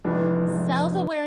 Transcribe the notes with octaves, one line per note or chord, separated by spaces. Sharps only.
F1 F2 E3 B3 D4
F1 F2 E3 B3 D4
B3 D4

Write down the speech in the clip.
Self aware